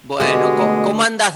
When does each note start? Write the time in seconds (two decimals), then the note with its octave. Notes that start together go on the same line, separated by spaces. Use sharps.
0.20 B2 D3 G#3 F#4 G4
0.56 A3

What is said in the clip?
Bueno, ¿cómo, cómo andás?